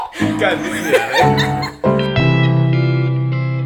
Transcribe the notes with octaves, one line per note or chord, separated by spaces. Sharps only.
A1 G#2
G1 C#2 A4 F#5
C#2 G3 A3 C5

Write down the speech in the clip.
干你娘嘞！